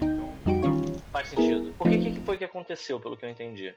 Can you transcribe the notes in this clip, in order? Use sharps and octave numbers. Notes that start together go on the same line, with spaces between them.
D2 D#4 G5
F2 G3 D#4 F#4 G4 D7
D#3 E3 G3 C#4 F4 C#5
C#7
B3 E4 G#4 A#4
F3 A3 B3 C4 D#4 F4